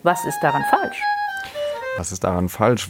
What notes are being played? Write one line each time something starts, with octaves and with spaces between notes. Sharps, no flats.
A#5
G#5
A#5
G#5
G5
G#5
G#5
G5
D5
A#4
C5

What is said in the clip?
Was ist daran falsch? Was ist daran falsch?